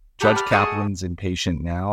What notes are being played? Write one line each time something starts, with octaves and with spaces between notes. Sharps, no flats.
G4 A4 F#5 B5
D5 B5 F6
A3 F#4 G#4 D#5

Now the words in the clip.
Judge Kaplan's impatient now.